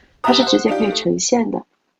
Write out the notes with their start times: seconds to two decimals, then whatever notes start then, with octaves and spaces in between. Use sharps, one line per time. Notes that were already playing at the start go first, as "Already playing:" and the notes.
0.24 G4 B4 E5 A5 A#5 D#6
0.42 C5 F#5
0.68 D4 D#4 F4 G4
0.92 A3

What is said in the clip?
它是直接可以呈现的。